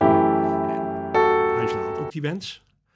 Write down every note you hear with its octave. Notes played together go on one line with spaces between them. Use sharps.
F#2 E3 A3 E4 G4
F#4 A4